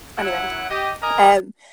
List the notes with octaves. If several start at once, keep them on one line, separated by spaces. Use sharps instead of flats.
F#2 F#3 E4 F#5
G4 D#5
A#4 D#5 G#5 A#5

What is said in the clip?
anyway. Um